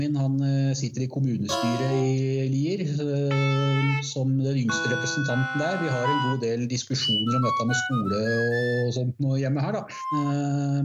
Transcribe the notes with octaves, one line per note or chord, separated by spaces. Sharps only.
E4 F4 C#5
G4
A4
E3 C#6 F#6
C4
B5
F#7
E6
C#6
F#5
D#6
E6
G#6
A6
C6